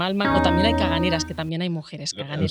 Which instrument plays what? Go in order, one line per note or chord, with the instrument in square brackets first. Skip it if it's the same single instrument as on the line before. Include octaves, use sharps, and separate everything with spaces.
[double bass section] E2 [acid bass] C#4 [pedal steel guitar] D#4